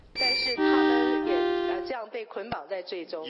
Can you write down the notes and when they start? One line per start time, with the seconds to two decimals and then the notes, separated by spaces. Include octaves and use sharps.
0.18 D7
0.57 D#4 G4
1.24 F4 G4